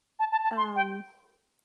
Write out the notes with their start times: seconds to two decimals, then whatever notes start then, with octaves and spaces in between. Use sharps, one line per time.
0.19 A5
0.32 A5
0.44 A5
0.57 C6
0.76 G5